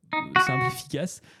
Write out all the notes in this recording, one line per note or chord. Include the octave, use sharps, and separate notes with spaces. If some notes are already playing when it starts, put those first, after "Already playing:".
D#4
F#4
F#4